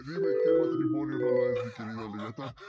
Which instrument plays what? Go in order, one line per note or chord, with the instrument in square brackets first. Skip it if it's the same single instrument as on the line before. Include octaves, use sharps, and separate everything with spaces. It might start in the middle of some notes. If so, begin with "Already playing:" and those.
[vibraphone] G4
B4
A4
B4
E4
F#4
E4
D#4
F#4
B4
C5
B4